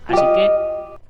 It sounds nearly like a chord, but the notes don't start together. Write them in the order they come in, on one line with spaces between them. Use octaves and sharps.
F4 G4 D#5